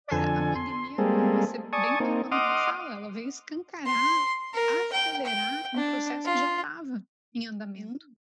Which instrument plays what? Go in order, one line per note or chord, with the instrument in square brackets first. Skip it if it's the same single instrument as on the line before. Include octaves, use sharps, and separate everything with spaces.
[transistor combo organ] F2 D3 A4 G#5
C6
G3 G#3 A#3 C4 G#4 A4
D5 G#5 A5 C#6 D#6
A#3 C4 D#4
D#5 F#5 C6 D6 D#6 F6
[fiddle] C6
A#4
G5
G5
D4
F4